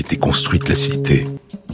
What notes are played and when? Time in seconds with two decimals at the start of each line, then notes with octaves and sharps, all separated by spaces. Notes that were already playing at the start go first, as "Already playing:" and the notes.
0.11 C#3
0.49 C#3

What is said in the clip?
été construite la cité.